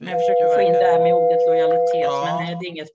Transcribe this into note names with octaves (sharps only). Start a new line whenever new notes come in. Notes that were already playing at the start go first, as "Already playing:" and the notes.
B4 F5